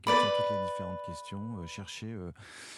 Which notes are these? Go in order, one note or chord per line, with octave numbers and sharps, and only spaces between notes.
B4 D5 B5